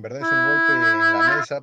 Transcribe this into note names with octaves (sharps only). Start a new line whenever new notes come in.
E4
F4